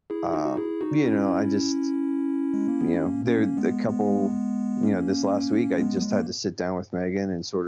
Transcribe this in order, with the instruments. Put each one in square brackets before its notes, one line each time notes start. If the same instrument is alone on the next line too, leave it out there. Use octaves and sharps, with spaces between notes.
[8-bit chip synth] E4 G#4
G#4
D#4 F#4
F#4
E4 G#4
D#4 F#4
C#4 E4
G#3
A#3
B3
A#3 C#4
A#3 C#4
G#3 B3
G#3 B3
A#3 C#4
G#3 B3
F#3
G#3
B3
A#3